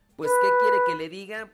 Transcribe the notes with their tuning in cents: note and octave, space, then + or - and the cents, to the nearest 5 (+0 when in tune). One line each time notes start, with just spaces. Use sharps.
B4 +0